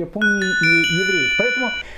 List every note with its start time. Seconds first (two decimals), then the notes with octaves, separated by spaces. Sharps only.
0.22 F#6
0.42 A6
0.63 D7
0.84 F#7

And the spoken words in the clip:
я помню и евреев. Поэтому